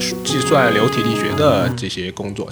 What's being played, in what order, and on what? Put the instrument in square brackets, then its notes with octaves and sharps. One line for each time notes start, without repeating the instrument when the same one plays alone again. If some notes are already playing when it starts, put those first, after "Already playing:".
Already playing: [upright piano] F#3 B3
F#4
[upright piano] C#3 [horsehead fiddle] G#4
[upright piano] F#3
B3
C#3
G#3
D#4
F#2
C#3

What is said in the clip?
计算流体力学的这些工作。